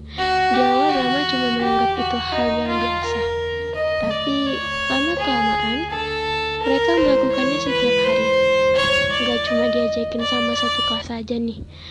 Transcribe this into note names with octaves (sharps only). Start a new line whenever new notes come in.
F#4
G4
F#4
G4
F#4
D#4
F4
A#4
D#5
D5
C#5
G#4
A4
A#4
C5
C#5
B4
C5
C#5
D5
D#5
D5
D5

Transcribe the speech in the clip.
Di awal Rama cuma menganggap itu hal yang biasa. Tapi lama-kelamaan, mereka melakukannya setiap hari. Gak cuma diajakin sama satu kelas aja nih,